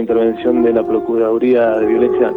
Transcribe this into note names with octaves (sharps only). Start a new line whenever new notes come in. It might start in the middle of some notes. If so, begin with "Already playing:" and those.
F4
F4
E4
F4
F4 G4
F4
F4 G4
F#4 G#4
F#4 G#4
G4 A4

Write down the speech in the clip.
intervención de la Procuraduría de Violencia